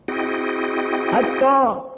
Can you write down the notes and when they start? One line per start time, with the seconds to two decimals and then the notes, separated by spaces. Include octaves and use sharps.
0.08 C4 E4 F#4 G#4 D#5 G5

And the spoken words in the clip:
Hatto